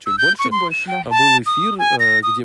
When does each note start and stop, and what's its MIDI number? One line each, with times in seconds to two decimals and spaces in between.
0.06 0.16 88
0.18 0.32 91
0.39 0.47 85
0.52 0.67 84
0.71 0.84 100
0.88 1.02 79
1.10 1.37 81
1.46 1.74 87
1.79 1.96 80
2.00 2.19 94
2.23 2.37 87